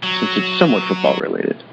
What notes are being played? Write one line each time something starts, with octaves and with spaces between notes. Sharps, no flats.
F#3